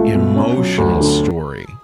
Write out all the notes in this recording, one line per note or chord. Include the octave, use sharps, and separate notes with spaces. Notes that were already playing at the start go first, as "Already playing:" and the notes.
Already playing: C#2 A3
B2
C#4
F#3
D2
D3